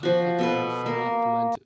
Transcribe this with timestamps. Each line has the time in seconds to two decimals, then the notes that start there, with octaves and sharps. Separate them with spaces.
0.03 F3 F#4
0.39 B2 A4 B4
0.86 A#3